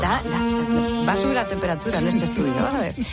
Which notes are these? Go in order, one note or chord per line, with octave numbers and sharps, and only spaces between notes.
A#3
A#3
G3
G3
A#3
C4